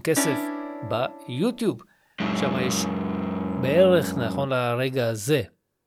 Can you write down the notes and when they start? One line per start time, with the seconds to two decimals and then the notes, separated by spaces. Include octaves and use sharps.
0.16 C#4 D4 E4 B4 C#5 D5
2.20 F#2 G#3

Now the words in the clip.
כסף ביוטיוב. שם יש בערך, נכון לרגע הזה,